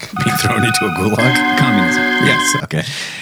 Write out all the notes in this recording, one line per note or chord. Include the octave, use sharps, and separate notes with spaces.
F#5 D#6
F#3 B3 D4 C6 G6 G#6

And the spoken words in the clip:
being thrown into a gulag Communism. yes okay